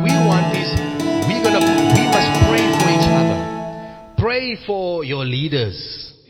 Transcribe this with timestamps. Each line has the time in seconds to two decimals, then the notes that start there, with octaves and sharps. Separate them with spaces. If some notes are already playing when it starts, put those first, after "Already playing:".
Already playing: E3
0.09 A3 G#5
0.32 D3
0.54 D3
0.77 D3
1.00 E4
1.22 E4
1.44 E4 G#5
1.61 G#5
1.67 D3
1.78 F#5
1.90 D3
1.95 F#5
2.12 D3 G#5
2.35 E4
2.58 D3
2.73 A5
2.80 E3 G#5
3.02 A3